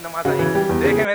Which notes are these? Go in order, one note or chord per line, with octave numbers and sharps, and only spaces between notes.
C#3 F#4
E3
G3 G4
E2
C#3 G#4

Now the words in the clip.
nomás ahí, déjeme